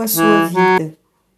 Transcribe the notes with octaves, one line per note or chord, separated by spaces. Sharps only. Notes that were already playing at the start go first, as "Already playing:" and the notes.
E3
F#3